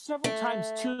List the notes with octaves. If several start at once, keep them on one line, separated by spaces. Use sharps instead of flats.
A3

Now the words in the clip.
several times too,